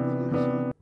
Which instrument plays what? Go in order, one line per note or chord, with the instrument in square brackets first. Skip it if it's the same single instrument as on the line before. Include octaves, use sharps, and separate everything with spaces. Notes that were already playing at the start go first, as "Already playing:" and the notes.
Already playing: [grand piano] C3 E3 B3 D4
C3 E3 B3 D4